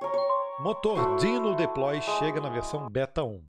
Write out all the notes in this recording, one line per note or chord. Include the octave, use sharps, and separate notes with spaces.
A#4 C#5
C#5
A3 E4 F#4 C5
G#3